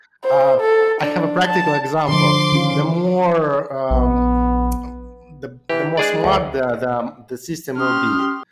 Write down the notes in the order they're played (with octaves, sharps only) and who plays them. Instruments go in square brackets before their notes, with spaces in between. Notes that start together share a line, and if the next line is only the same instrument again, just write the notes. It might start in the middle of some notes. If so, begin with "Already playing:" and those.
[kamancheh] C5
A4
D4
A5
[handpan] D3 F3 [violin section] C6 D6
[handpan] D#3 C#4 F4
[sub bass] A#1 [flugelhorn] B3
[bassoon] E3 [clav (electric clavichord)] G4
[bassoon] G#3 [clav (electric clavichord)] D4 G#4 D5
[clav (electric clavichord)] D2
[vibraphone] C#4 D#6 [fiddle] G4 C6 [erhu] F6